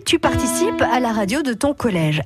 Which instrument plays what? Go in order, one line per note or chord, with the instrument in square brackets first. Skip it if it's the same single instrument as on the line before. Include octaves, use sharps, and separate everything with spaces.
[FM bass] B3 [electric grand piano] E4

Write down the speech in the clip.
Tu participes à la radio de ton collège.